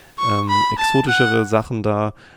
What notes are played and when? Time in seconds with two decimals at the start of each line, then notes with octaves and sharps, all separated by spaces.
0.19 C#6
0.49 B5
0.78 A5
1.08 F#5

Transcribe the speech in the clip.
ähm, exotischere Sachen da.